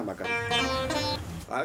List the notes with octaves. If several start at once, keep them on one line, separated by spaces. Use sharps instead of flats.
A#3
A#3
C4
D#4
D4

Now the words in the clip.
bahkan. Nah,